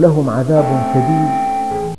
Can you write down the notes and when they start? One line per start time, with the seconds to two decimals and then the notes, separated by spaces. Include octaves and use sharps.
0.56 A3 C4 C#4 A4 G5
1.70 A1 G#4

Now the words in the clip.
لهم عذاب شديد